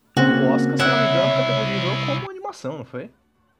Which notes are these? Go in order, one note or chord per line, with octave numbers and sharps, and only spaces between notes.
C#3 A#3 C4 C#4 F#4
C2 E4 C#5 E5 F#5